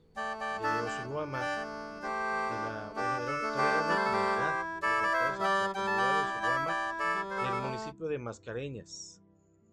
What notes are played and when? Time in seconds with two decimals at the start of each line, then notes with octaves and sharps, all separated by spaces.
0.16 A3 D5 G5
0.40 D5 G5
0.63 D4 E5 A5
0.86 D5 G5
1.10 D4
1.34 A5
1.41 D5 G5
1.56 A3
2.03 A3 G4 C5
2.50 D4
2.96 D4 G4
3.27 A4
3.42 A3
3.58 G4 C5
3.89 G3 D5
3.97 C5
4.05 A4
4.13 G4 C5
4.35 E4
4.82 E4 A4 D5
5.03 D5
5.13 C5 E5
5.28 G3
5.40 E5
5.44 D5 G5
5.75 G3 G5
5.87 A5
5.98 D5 G5
6.22 E4
6.43 D5
6.56 E5
6.68 E4 D5 G5
6.99 A4 D5
7.15 G3
7.31 C5
7.37 A4
7.45 G4
7.52 A4
7.62 A3